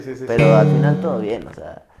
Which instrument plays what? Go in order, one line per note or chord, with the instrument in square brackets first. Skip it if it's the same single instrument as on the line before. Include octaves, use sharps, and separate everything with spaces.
[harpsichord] F#2 A2 F#4 [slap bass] D3